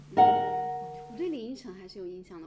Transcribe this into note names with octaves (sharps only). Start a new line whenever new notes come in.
A#4 F#5